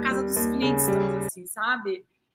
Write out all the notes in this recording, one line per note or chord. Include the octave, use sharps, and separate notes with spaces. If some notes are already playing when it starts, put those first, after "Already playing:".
Already playing: D#2 G3
G3
D#2
C#3
G3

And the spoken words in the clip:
casa dos Flintstones, assim, sabe?